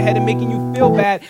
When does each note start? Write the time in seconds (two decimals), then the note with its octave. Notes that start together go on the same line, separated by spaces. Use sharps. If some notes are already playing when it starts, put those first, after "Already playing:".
Already playing: B2 B3 E4 G5
0.81 E3 A3 G5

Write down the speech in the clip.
head and making you feel bad.